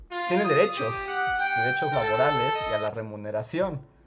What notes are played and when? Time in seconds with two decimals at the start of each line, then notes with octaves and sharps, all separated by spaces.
0.11 F4
0.44 D#6
0.77 G4
1.08 F#5
1.39 G5
1.92 A4
2.54 D#5